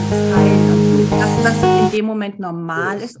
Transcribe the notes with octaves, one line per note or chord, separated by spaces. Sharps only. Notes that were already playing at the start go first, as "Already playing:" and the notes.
Already playing: G#2 D#3
G#3
G#2 D#3
G#2 D#3 G#3
A#3
F#4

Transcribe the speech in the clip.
und das Heilen und so dass, dass es in dem Moment normal so ist, ist